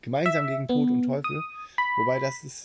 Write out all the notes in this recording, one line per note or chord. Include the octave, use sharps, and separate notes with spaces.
E5
B3
D#6
B5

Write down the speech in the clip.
gemeinsam gegen Tod und Teufel. Wobei das ist